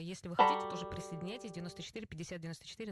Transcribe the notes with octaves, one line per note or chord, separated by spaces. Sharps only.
G3 F#4 A4 A#5 B5